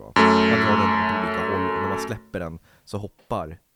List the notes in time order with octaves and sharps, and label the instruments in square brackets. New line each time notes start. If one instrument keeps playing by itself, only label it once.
[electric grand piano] F#2 A3